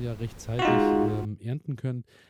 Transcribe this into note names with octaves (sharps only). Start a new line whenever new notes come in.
G#3 D#4 F4 F#4